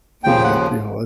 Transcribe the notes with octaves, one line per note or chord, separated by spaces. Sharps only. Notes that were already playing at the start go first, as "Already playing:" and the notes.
D#2 C#3 F3 G5
F#5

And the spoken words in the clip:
fordi at vi har